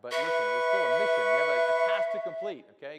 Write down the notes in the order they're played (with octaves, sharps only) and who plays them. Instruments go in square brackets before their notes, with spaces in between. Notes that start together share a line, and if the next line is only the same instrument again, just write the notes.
[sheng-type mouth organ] B4 C#6 [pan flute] E5